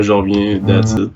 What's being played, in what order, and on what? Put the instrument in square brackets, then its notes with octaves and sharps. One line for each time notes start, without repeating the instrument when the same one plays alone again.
[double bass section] A2